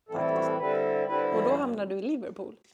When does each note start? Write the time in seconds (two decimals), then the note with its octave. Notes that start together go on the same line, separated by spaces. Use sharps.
0.09 A2 E3 G3 C4 E4 A4
0.21 A4
0.34 F#4
0.45 A4
0.58 D3 G3 C4 E4 B4
1.07 D3 G3 C4 E4 B4
1.48 C5